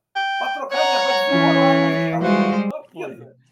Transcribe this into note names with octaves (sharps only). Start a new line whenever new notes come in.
G5
C#5 F#5 A#5
E3 C#4
E3 G3 G#3 F4 F#4 C5